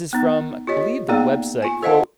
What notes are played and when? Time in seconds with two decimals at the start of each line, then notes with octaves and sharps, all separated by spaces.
0.13 B3 D#4
0.67 F4 G4 C#5 D#5
1.09 A#3 B3 D#4 G#4 D5 G5
1.62 F4 G#5
1.83 A4 C5 D#5 F5 F#5 A5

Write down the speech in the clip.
is from, I believe, the website. Quote,